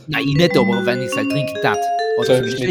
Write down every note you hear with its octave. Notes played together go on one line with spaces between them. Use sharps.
C#4
B4
G3
F#4
C5
C#4
D#5
G#4
F5
A4
G4
G4